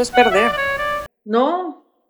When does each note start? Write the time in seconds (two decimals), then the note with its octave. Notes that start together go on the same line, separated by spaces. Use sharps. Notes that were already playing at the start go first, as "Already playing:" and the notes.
0.14 F#5
0.31 E5
0.35 D5
0.53 D5
0.57 C#5
0.78 D5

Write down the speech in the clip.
es perder. No,